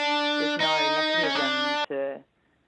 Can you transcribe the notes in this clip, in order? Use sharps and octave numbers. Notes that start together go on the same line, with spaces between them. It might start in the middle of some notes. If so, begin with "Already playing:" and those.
Already playing: D4
D#4
C#4
D4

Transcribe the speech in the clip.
There's no mechanism to